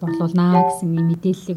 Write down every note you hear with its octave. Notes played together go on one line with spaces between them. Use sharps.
E4
G4 C#5 F#5 A5
E4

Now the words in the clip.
борлуулнаа гэсэн мэдээллийг